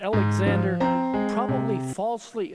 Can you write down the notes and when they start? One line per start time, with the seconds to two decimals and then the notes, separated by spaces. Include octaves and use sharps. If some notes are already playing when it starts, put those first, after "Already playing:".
0.13 G#2
0.46 F3
0.80 C4 A#5
1.14 G#3
1.48 C3